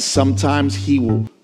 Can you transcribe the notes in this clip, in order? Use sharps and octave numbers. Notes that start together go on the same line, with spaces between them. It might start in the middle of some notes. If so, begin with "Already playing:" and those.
G2
A2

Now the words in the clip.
sometimes he will